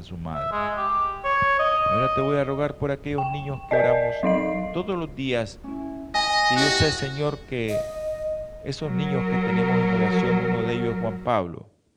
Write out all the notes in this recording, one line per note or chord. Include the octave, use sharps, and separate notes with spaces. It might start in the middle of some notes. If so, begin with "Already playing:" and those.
E5
G#3
G4
C#5
D#5
G5
A#4 D5 D#5
F#3 D#4 F5 C7
C#4 E4
D#5 G#5 A#5
E4 F#4 G4 C#5
D#5
F#3 A#4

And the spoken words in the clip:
a su madre. Ahora te voy a rogar por aquellos niños que oramos todos los días, que yo sé, Señor, que esos niños que tenemos en oración, uno de ellos es Juan Pablo,